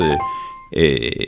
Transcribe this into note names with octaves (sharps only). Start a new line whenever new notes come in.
A5
G5
C6